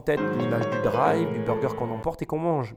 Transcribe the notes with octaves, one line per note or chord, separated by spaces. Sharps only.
G#2 D#3 F#3 C5
C#5
C#5
C5
B4
B4
A2 E3 G#3 A#4
A4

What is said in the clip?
tête l'image du drive, du burger qu'on emporte et qu'on mange.